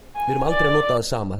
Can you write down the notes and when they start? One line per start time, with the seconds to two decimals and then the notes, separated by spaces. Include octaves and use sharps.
0.16 G#5
0.49 D5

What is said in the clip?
við erum aldrei að nota það sama.